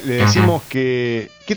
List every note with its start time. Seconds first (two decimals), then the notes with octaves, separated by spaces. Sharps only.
0.20 G#2
0.37 G#2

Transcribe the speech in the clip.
Le decimos que,